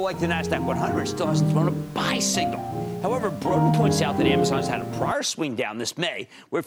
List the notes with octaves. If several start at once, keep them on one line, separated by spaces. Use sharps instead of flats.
F2 A#4
G#4
C3 F3 A#3
G4
F4
G#2 G4
D#3 G3
D3
G3 C4
A#2 F5
G5
F3 G#3
G2 D5
D#3 A#3 A#4
G2 G#4
G4
D3 F3 G#3 C4
F4
A#2 G4
A#3
F3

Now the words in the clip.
like the NASDAQ 100, still hasn't thrown a buy signal. However, Boroden points out that Amazon's had a prior swing down this May where it